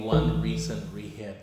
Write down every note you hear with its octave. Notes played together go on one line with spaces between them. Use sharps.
A#1 D#3 E3 A4